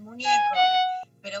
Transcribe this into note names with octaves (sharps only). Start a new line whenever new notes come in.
G#5
F#5